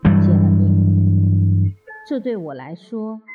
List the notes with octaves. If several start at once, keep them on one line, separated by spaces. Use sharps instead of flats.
G2 E3 F#3 G3